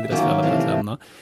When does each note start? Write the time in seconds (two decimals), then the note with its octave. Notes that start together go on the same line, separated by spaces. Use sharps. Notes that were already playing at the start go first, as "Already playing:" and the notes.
Already playing: E5
0.10 D#3 F#3 A#3 C#4
0.43 C3 E3 A3 F5